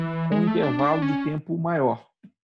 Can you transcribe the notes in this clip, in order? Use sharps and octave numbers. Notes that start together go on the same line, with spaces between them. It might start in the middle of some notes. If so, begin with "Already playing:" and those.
Already playing: E3
G#3
A3
D4
D4
C#4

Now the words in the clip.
com intervalo de tempo maior.